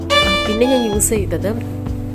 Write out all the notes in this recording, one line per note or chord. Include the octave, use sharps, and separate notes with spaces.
D5
G#5